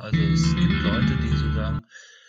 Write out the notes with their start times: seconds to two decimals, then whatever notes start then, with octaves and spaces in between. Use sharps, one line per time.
0.13 D2 E3
0.42 D2
0.57 F3
0.70 D2 G3
0.84 F3
0.93 A3
1.02 D2 G3
1.31 D3